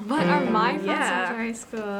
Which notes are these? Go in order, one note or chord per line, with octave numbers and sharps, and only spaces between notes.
F3 G3
G3